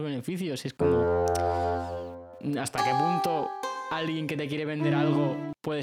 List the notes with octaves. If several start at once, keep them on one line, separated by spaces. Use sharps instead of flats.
F2
G4 G#5
C5
D3 E4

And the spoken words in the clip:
beneficios. Y es como, ¿hasta qué punto alguien que te quiere vender algo puede